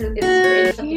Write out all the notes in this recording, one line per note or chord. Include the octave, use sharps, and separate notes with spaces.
F#4
C#5